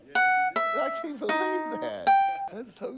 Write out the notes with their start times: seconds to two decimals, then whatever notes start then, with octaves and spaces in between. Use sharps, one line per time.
0.15 F#5
0.56 E5
1.29 D#4
2.07 G5